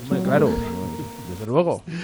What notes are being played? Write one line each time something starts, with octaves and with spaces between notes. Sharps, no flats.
F#3
G3
A3
A#3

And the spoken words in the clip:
Hombre, ¿Cómo- claro, desde luego.